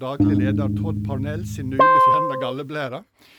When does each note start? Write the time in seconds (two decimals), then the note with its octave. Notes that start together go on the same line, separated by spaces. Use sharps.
0.20 D#1 G#2 D4
1.79 C5